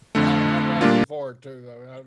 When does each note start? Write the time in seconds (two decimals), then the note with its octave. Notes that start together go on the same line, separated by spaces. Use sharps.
0.15 F2 D3 A3
0.81 A#2 G3 A#3 D4 F4